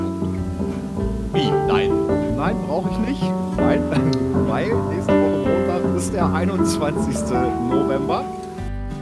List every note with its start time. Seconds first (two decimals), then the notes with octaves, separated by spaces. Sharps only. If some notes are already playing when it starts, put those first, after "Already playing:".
Already playing: F#2 E4
0.22 F#2
0.59 C2
0.96 C2
1.34 D3 G4
1.45 A4
1.52 G4
1.71 A3 G4
1.90 E4
2.09 A1 D4
2.46 F#3
2.83 F#3
3.21 F#3
3.58 E2 D4
3.96 C3
4.34 G1
4.72 G2
5.09 G3 D4
5.46 G3 C4
5.84 F#2
6.21 F#2
6.58 E1 E4
6.96 D2
7.15 D5
7.33 E3 F#4
7.71 G3 E4
8.08 A3 F#4